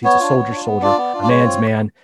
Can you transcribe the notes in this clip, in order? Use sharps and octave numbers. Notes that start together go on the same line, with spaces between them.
B3 C#5
D4 F4
B3
D4 F4
B3
D4 F4 D5
B3
D4 F4
D5
G#3 C#5
C4 F4